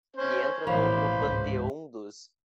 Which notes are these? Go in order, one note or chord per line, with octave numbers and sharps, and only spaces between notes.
C#4 C5
A1 B2 E3 F3 A#3 C#4 C5 B5
C#2 G#2